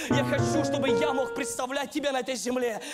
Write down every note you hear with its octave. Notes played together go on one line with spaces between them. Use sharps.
B2
A#2
C#4
A#4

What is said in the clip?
Я хочу, чтобы я мог представлять тебя на этой земле.